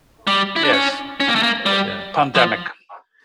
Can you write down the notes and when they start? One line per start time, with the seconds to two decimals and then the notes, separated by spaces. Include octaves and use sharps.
0.27 G3
0.56 E4
0.64 D4
0.73 C#4
1.20 C#4
1.28 A#3
1.36 A3
1.43 A#3
1.66 G3
2.35 F3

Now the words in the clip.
yes uh, yeah. pandemic?